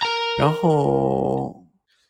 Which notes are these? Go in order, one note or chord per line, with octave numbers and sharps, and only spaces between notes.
A#4 A#5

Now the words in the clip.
然后